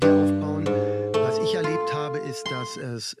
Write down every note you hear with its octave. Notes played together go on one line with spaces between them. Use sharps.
G2
G#2
A3
F4
C6